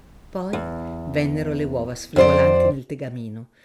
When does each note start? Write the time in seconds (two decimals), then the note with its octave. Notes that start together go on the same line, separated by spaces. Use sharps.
0.53 E2
2.16 F2 C5 D5